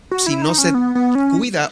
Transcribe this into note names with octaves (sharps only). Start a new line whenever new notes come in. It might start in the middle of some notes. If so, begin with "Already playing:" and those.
F#4
E4
D#4
C#4
B3
B3
C#4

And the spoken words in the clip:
si no se cuida